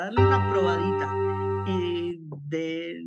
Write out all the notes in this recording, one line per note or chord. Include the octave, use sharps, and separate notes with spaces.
G2 G4 A#5 E6